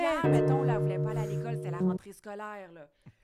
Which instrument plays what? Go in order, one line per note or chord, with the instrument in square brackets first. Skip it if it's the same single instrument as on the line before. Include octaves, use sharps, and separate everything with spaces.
[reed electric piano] D3 [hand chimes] F#4 A#4 D#5 F#5
[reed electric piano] F#3